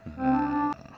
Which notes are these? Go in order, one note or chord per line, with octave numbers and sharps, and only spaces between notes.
C4
D4
D4